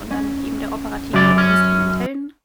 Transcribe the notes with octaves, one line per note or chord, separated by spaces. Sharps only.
C#4
F#2 C#3 D5
C#4